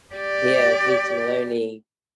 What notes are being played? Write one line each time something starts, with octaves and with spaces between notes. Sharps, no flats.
G4 D5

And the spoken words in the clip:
yeah, Peter Maloney